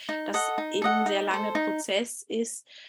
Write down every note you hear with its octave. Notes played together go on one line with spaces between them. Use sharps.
D#4
A4 D#5 F#5
D#4
A4 D#5 F#5
D#4
A4 C5
D#4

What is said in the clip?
dass eben ein sehr langer Prozess ist,